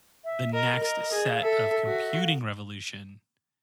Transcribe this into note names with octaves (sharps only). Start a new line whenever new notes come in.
E5
A#4 D#5
A#4
G#4
F5
A4 E5
F#4
F5